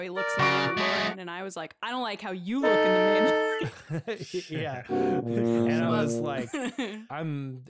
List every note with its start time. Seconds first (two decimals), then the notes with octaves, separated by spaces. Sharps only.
0.16 A#4 D5
0.39 C#3 F#4 D6
0.77 G#3 A3 D#5
2.63 D#4 A4
4.90 G2 C3 A#3 F#4
5.22 A#2